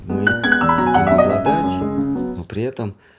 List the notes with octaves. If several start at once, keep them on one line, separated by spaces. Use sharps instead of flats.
G#3 B3
A#2 F#6
G#3 B3 G#6
F#6
E2 E6
B5
B2 F#3 A#5
G#5
E2 F#5
E5
B2 F#3
D#5
F#2 E5
C#3 G#3 G#5
F#2
C#3 G#3
C#3
F#3 B3